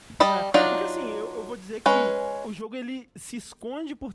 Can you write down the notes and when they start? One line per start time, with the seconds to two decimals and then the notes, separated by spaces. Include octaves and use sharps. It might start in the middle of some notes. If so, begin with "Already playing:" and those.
0.20 G3 D#5 A5 B5
0.54 F#3 D4 D#4 F4 D5
1.86 G#3 C#4 B4